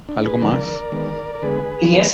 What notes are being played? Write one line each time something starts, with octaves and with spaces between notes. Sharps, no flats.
D4
G#4 B4
D3 F3 G#3 B3 A#4 D5
D#3 G#3 B3
A#4
D3 G#3 B3 G#4 B4
D#3 G#3 B3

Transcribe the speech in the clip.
algo más. Y es